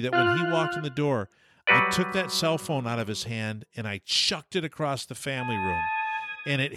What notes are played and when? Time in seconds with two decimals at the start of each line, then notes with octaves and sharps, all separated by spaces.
0.13 F4 F6 F#6
1.67 F#3 G3 F#4 B4 D5
5.38 A5 D#6 G#6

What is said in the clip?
that when he walked in the door, I took that cell phone out of his hand and I chucked it across the family room. And it